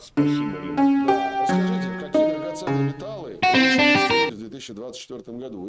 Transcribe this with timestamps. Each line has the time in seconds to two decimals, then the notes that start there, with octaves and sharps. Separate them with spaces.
0.17 D3
0.77 C#4
1.08 G4
1.49 F#3
2.14 D#4
2.67 C#3
3.43 F#4
3.54 C4
3.79 D4
3.95 G4
4.11 A#4